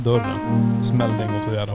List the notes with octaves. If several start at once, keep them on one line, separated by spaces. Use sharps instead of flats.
A#3
C4
D#4
A#2 G3 A#3
C4
D#4
F4
D#4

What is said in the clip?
dörren smällde en gång så jävla